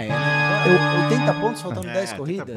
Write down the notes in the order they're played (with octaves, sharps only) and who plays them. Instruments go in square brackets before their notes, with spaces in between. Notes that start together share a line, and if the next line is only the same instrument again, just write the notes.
[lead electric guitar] D3 [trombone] D4 [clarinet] G#5 [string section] D#6 G#6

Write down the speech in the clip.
Ah, é, né? Agora, Eu- 80 pontos, faltando É, 10 tenta- corridas.